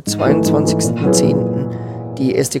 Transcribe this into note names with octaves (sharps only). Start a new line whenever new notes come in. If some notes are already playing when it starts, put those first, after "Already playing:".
G#2
E3 A3
G#2
E3 A3
A#2
F#3 B3 E4 G#4
A#2